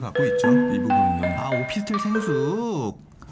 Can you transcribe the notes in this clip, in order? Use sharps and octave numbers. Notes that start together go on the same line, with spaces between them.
B4
B3
G5
D#5
D#5
D6
A4